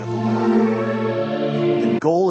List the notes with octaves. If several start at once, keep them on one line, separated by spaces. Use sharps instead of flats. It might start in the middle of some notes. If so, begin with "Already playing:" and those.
Already playing: A#2 A3 F4 A4
G4 A#4
A#2 A3 A4 C#5
D3 A3 D4 F4
C#3 G3 A#3 D4 F4